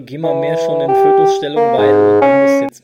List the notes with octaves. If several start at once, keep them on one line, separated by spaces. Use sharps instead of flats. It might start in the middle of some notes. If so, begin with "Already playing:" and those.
E3
G4
A#3
G#2
C#4